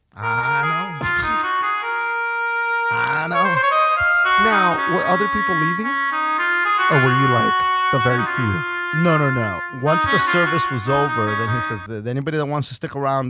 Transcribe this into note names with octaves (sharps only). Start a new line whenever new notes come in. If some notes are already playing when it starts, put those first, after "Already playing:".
A#4
A#4
G#4
F4
D#4
F#4
G#4
A#4
C#5
C5
C5
C#5
D#5
F5
F#4
D#4
D#4
C#4
C#4
C#4
D#4
F4
G#4
F#4
F4
F#4
C#4
D#4
F4
D#4
C#4
F#4
F4
F#4
D#4
D#4
C#4
D#4